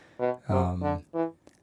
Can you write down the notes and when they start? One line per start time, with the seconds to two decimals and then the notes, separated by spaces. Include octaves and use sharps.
0.19 B2
0.51 C3
0.82 D3
1.14 E3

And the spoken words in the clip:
Ähm,